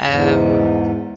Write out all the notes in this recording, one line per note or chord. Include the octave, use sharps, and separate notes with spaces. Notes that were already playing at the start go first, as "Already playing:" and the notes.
E2 G#2